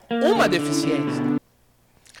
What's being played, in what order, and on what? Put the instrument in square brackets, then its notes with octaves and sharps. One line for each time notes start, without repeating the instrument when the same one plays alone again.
[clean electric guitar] A#3
D3
[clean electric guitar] D3 [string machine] C#4 E4
[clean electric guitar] D3
[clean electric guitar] B2 [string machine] B3 D4